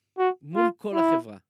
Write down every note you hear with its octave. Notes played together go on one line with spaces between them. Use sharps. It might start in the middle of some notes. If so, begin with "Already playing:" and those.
F#4
F4
E4